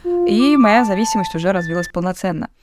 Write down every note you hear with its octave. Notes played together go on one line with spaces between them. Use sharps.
F4
D6
A5
A6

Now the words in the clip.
и моя зависимость уже развилась полноценно.